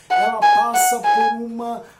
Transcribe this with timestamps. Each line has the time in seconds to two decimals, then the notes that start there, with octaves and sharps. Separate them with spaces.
0.11 F#5
0.43 G#5
0.74 F#5
1.04 G#5